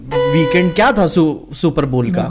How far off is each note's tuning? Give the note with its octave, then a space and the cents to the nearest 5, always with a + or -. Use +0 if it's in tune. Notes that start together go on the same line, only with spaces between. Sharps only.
C#4 -40 B4 +0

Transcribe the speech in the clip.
वीकेंड क्या था सु, सुपर बोल का?